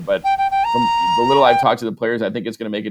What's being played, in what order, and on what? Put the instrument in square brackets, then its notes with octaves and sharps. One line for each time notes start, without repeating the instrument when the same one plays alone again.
[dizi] G5
G5
G5
A#5
G5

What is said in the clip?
But from the little I've talked to the players, I think it's going to make a